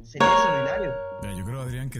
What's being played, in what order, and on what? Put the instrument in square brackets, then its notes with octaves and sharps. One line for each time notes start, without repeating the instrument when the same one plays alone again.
[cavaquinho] A#4 C#5 F#5